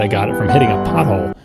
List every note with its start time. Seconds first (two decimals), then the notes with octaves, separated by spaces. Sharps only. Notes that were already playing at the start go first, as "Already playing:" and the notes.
Already playing: G2 G5
0.12 E3
0.30 B3
0.48 G1 F#5
0.67 G2
0.85 E3
1.04 G2